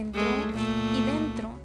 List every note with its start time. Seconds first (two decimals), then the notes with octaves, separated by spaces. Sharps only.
0.14 G#3 A3
0.52 A#2 A3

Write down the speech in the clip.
entró y dentro